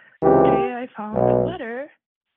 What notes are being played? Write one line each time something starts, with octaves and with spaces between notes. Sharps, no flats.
C#2 C3 E3 G4
B1 B2